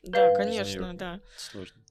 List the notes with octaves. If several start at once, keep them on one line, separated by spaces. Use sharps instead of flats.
B4 F5